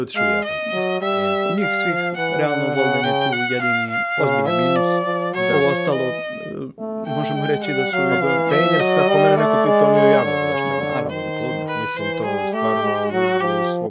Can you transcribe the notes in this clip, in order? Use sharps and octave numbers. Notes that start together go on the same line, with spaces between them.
G#3 F5
D#5
F#3
G3 E5
G3 F5
F3
E3 F#5
D3 F#5
C#3 F#5
C#3 G5
F#5
F5
F5
C#3
F3 E5
D5
F3
F#3 C#5
F3
E3 D#5
A3
A3 G5
G#3
G3 F#5
F#3 F5
E3
F3 E5
F#3 D#5
G3
A3 D5
G#3
C#5
D3
C#3
D3
D#3 C5
B4
E3 C5
G3 G#4
A3 G4
G#3
F#3 F#4
F3 G4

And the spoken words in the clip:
otišao u Japan. Jeste. Od njih svih, realno, Volden je tu jedini ozbiljan minus. Da. Da. Ovo ostalo, e, možemo reći da su i do... Painters, ako mene neko pita, on i u januaru još treba da naravno, promeni klub. Mislim, to stvarno uz svo